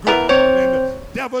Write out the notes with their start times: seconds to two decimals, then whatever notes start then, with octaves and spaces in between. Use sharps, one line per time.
0.07 E3 B3 A#4
0.29 C4 C5 C#5